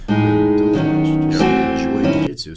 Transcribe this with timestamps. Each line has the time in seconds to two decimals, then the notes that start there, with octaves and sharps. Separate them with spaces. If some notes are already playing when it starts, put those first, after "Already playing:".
0.08 A2 G#3 D#4 G#4
0.73 E2 D#3 F#3 C#4
1.39 E3 A3 C4 F#4
2.03 D#3 F#3 C#4 E4